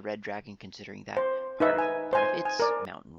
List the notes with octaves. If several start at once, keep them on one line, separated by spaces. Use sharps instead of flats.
C5
D#4 B4 E5
G#5
C5 G#5
G#5
A#4 D5